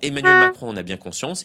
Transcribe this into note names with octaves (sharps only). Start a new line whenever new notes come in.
F#4